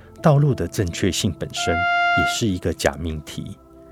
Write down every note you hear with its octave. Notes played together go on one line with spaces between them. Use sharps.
F5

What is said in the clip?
道路的正确性本身也是一个假命题。